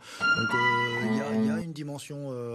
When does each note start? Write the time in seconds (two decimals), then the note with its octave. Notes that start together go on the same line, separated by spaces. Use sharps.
0.21 F6
0.52 B5
0.99 A2